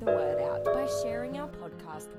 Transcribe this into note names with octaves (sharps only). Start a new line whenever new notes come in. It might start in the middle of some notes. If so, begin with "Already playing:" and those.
F#4 A#4 B4 D5 E5
G#4 D5 E5 E6